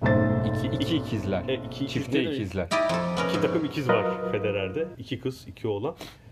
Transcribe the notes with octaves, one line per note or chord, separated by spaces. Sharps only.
F#1 B1 G#2 A3 C5 A6
D#4 E4 G4 D5 D#5
F2 A4
B3 C#4 A#4
G#2
F#3 F4 A#4 B4 D#5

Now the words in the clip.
İki, iki ikizler. E, iki ikiz Çifte demek? ikizler. iki takım ikiz var Federer'de. İki kız, iki oğlan.